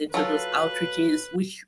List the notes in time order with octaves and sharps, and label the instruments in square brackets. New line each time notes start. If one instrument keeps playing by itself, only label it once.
[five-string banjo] F#3 F4 A4 [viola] B4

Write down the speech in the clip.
into those outreaches, which